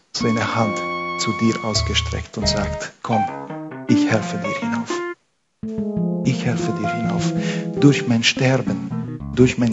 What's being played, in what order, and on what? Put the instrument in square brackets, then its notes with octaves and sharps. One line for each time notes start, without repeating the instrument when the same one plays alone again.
[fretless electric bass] A#3 C4 D4 [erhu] C#6
[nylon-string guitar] F2
[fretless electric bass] D#2 A2 [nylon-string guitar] E5
[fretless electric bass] D#1 D2 G3 [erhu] D#4 [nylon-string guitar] G#4 D#5 E5
[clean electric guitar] G5
C#2
D#3
C3
D4
F3
F3
C#5
A#3
F4
[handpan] A3
G#3
F3
A#3
E3
F4
F5
F3
E3
G#3
G4
[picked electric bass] C4
C3 F#3 A3 C#4
B2 E3 A3 A#3
B2 D#3
C#2
G1 D2 G#2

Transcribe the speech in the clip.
seine Hand zu dir ausgestreckt und sagt, komm, ich helfe dir hinauf. Ich helfe dir hinauf. Durch mein Sterben, durch mein